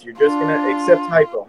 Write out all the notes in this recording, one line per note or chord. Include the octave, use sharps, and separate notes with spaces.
D4 F4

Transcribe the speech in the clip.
You're just gonna accept hypo.